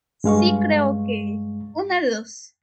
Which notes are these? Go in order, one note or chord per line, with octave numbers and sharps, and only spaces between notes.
G2 G#3 F5 C#6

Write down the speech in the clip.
sí creo que una de dos.